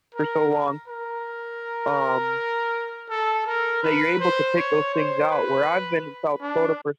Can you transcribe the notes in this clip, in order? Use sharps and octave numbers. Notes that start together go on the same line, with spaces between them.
A#4
A#4
A4
A#4
B4
C5
C#5
C5
B4
D4